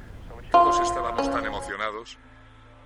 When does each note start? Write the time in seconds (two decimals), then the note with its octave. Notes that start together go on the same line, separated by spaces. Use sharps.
0.54 F4
1.18 C#4